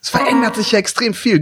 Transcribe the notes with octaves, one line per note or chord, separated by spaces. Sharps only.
B3
C#4
B4
A#3